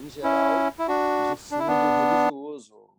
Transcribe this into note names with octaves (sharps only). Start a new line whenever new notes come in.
C#4 E4
E4
D4 F#4
D4
E4
B3 D4